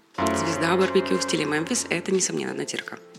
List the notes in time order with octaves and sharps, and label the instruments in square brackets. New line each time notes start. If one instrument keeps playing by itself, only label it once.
[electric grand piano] F#2 [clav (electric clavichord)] A3 E4 F4 [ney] C#4 [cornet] C5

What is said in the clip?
Звезда барбекю в стиле Мемфис– это, несомненно, натирка.